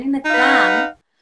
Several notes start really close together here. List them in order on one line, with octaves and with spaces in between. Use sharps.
D#4 F5 B4 F#5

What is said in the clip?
είναι καν